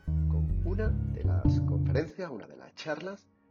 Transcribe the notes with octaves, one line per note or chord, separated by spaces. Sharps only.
D#2
F#1
C#2 G#2
F#2
F2 A#2 C#3 D4